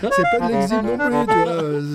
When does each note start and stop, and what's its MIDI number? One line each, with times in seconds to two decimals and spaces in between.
0.11 0.22 73
0.23 0.36 77
0.40 0.47 53
0.51 0.65 49
0.70 0.80 57
0.83 0.95 46
0.98 1.07 62
1.11 1.22 50
1.28 1.43 69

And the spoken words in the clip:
C'est pas de l'exhibe non plus, tu vois.